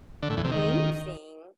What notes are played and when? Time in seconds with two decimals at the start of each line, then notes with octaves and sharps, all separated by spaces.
0.23 D3
0.30 A2
0.37 E2
0.44 C3
0.52 D#3